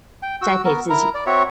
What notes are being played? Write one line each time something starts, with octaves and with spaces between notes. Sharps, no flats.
G5
F#4 E6
B3 A#4
E4 A#4 A#5
D5
C4 F#4 C#5 E5